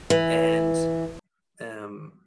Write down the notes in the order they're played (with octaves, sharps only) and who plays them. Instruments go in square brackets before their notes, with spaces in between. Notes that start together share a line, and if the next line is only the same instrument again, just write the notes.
[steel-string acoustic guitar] E3